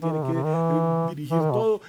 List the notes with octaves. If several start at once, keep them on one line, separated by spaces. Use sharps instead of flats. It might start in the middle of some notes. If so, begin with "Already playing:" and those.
E3
D#3
C3
C3
D#3
E3
E3
D#3
B2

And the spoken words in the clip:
tiene que eh, dirigir todo,